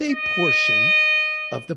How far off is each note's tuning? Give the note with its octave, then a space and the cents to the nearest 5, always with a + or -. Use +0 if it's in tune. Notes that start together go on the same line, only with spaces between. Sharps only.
D#5 -15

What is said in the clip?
a portion of the